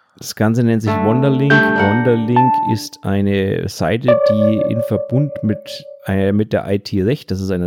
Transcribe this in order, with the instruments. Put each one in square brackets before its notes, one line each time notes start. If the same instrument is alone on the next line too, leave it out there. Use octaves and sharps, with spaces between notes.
[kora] D3 A3
[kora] G2 A3 G5 [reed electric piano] G6
[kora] D4 A#4 F#5
[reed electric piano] A5
C#5 D5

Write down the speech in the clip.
Das Ganze nennt sich Wonderlink. Wonderlink ist eine Seite, die in Verbund mit, äh, mit der IT-Recht, das ist eine